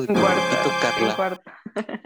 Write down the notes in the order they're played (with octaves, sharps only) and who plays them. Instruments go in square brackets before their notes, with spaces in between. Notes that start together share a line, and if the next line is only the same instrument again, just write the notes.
[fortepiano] C#2 F3 [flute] C5 [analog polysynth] G#5 D6 G6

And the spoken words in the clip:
De tu grupito, Carla.